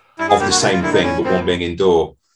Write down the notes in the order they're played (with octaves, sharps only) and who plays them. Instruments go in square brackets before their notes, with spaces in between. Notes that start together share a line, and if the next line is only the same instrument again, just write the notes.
[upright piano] G2 [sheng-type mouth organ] E4
[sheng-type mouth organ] G#4
[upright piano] D3 G3 A#3 [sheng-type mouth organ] G4
[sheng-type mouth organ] F#4
[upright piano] G2 [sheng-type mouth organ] F4
[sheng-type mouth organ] F4
[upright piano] D3 G3 A#3 [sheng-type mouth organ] E4
[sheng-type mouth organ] D#4
[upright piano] A2 [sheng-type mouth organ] C#4
[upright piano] F3 A#3 [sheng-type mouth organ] C4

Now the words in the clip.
of the same thing, but one being indoor.